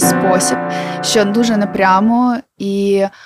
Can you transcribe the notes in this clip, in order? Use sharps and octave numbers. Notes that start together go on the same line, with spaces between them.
A#2 D3 F3 B3 C4 F#4